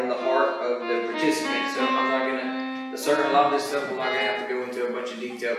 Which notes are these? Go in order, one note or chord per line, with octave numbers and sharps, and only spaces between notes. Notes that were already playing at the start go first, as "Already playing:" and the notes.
F4
F4
D#4
C#4
C4
C4
D#4
G4
G#4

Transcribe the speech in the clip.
in the heart of the participant. So I'm not going to, the certain a lot of this stuff, I'm not going to have to go into a bunch of detail